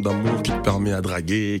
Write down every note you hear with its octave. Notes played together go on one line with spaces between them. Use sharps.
A#4 C#5
A2 C3 D#3 G#3 A3 D#4
G#1 F#3 G3 A#3 F4